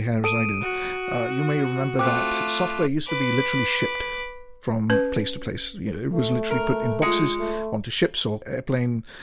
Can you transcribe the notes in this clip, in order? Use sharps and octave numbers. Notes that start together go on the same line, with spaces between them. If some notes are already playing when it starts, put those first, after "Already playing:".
A4 D#6 D7 D#7
F#4
A3 C4 F4 D6 F#6
B4 D6
C#4 B4
A3
A#4
G#3 F4 C#7
A3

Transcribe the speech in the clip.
hair as I do, uh, you may remember that software used to be literally shipped from place to place. You know, it was literally put in boxes onto ships or airplane